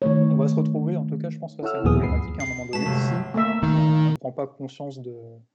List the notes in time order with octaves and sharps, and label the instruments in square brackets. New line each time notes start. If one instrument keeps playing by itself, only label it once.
[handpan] D#3 A3 C#5
[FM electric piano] E4 A4 C#5 F#5 E6 F6
D#2 A#2 F3 B3 G#4 D#6
D2 G2 B5 C7
[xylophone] C7
[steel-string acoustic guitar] G#3 A3 F#4 [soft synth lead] B4 [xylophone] A5 B6
[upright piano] G1 [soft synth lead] C3
[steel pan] A3 A#3 E5
[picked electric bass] D#3